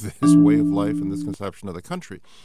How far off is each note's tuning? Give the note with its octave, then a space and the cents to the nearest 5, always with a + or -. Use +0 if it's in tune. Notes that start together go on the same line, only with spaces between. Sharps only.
E3 +0 D4 +0